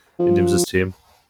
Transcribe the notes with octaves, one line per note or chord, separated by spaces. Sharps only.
F3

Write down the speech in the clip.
in dem System